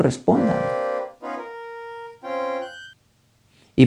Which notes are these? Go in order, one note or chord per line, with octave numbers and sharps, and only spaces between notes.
A#3 C4 D4 G4 B4
B3 C#4 D#4 F4 B4
A#4
C4 C#4 F4 G5
F#6 G6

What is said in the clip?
respondan. Y